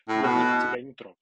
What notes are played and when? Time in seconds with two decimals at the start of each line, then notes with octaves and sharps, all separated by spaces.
0.08 A2
0.23 B2